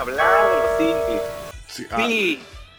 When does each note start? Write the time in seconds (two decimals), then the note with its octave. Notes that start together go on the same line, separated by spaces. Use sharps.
0.18 A#4 D5 E5 C#6 G#6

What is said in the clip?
hablar de los indies. Sí, ah, sí,